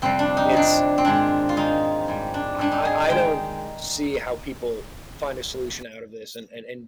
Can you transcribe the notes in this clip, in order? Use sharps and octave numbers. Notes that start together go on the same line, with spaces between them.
F2 C3 G3 C4
D4
D#4
F2 C3 G3 D4
C4
G#2 D#3 G#3 D4
F4
G#2 D#3 G#3 D#4
G#2 G3
D4
G#2 G3 D4
D#4
G#4
D#3 G#3 G5